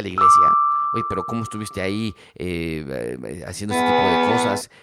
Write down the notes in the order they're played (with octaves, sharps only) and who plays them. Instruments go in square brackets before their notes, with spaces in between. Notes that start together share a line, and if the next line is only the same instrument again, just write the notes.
[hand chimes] D6 E6
[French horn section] E2 [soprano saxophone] B3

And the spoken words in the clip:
a la iglesia oye, pero ¿cómo estuviste ahí eh, eh, haciendo este tipo de cosas